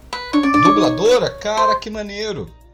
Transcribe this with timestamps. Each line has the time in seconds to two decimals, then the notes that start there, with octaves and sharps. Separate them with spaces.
0.13 B4
0.33 D4 C#5
0.43 C#4 D5
0.54 D4 D5
0.65 D4 C#5
0.75 D#4
1.57 C5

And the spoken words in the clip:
Dubladora, cara, que maneiro.